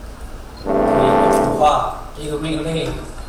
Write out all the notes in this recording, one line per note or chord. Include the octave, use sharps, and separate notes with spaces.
E2 G2 C3 A3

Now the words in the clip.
可以一句话，一个命令，